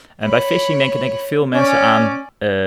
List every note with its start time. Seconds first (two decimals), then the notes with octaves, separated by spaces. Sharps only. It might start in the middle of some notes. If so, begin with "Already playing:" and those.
0.24 C#5 B5
1.54 C#4 D5